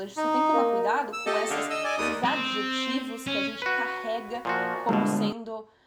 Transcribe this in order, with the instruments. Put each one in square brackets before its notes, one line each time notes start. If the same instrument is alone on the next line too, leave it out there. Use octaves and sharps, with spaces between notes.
[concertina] D#4
[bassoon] A#3
[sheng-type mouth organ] E6
[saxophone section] A3 F4 A4 [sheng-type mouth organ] G4 D#5
[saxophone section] D3 [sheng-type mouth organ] F5
[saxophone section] D#5 [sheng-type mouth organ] E6
[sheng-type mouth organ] D5 G#5
[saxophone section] D#2 [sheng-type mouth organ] D#6
[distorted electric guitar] C4
C#4
[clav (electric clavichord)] F#4 B4
A#2 F3 F#4
[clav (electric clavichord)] G1 B2 [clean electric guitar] D3 G#3